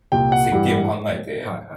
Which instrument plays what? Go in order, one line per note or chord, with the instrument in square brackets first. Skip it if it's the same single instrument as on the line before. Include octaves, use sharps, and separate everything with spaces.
[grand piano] C2 A#2 G3 G5
F#5
G2 E3 G3